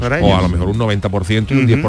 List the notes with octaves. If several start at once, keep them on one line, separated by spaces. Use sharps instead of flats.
C#2 F3 B3 C4